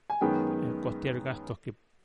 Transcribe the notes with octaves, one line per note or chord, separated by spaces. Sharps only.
G#5
F#2 D#3 G#3 B3 G5